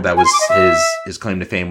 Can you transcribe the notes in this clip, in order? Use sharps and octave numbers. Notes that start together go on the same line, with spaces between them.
G#5
C6
D6
D#5
E5